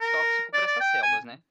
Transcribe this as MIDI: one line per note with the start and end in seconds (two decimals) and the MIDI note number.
0.01 0.41 70
0.53 0.64 74
0.66 0.78 74
0.80 1.00 79
1.02 1.16 80